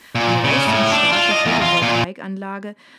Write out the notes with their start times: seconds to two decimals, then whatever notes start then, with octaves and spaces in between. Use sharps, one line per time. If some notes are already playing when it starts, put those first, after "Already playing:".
0.15 A#2
0.44 C#3
0.68 A2
0.91 D4
1.12 F4
1.31 D#5
1.46 E2
1.62 F4
1.82 A#2